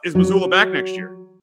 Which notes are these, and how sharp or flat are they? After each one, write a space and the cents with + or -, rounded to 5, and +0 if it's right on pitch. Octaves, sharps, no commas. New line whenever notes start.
F#3 +20